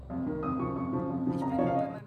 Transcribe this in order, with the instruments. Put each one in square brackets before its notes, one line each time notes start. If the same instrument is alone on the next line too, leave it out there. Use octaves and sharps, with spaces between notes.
[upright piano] F2
D#3
F2 D#6
C#3 F3 C#6
F2 C#6
C#3 F3
F2
C#3 F3
F2 A#5
F5
F3 C#5
C#3 F5
D#5